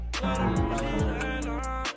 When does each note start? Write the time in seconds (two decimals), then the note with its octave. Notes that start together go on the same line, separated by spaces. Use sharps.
0.23 F#2 C3
0.40 A#2
0.46 A2 C#3
0.70 A#2 C#3
0.93 G#2 D3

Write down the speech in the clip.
Tú eres mi sirena.